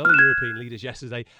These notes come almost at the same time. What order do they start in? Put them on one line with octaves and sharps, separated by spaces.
F6 F#6 E7 G#6